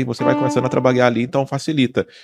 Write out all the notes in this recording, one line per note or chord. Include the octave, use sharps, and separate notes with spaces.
D4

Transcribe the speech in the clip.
E você vai começando a trabalhar ali, então facilita.